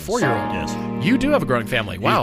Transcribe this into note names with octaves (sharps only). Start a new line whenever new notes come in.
A#2 G3 G#3 D#4 C#5 D5 F5